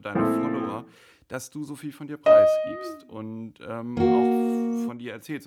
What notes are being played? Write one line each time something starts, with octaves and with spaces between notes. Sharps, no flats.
A#2 F3 A3 C4 E4 A4
D#5
A#3 F#4